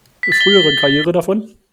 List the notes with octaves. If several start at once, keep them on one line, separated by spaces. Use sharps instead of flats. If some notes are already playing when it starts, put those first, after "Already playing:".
B6
A6
G7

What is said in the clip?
früheren Karriere davon?